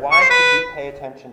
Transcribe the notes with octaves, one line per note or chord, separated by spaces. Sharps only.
C#6
C5
B4